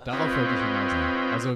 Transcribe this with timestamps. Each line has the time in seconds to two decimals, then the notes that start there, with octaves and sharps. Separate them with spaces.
0.13 C4 F4 B4 C#5 D#5 G5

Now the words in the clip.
Darauf wollte ich hinaus. Ja. Also